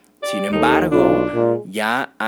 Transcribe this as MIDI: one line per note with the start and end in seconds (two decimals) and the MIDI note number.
0.22 0.47 67
0.22 0.51 74
0.53 0.90 39
0.53 0.80 63
0.53 0.82 67
0.53 0.82 69
0.92 1.24 35
0.92 1.42 62
0.92 1.24 65
1.34 1.53 46
1.34 1.59 56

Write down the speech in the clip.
Sin embargo, ya